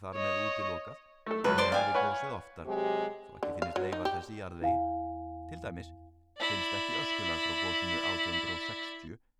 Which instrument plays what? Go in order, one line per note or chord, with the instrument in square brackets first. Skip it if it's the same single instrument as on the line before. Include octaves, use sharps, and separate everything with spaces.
[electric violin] C#5 D#5
[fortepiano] A3 A4
[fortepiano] C#2 F#2 [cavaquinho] B4
[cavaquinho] C5 D5 C6
[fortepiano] D5 G5 [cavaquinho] F5 G#5
[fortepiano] B4 C#5 F#5
[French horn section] C3 F#3 G#3 G4
[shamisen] D3
F5
F#3
D#4
G4
[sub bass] E2 [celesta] E4 F5 G#5
[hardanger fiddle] E4 D5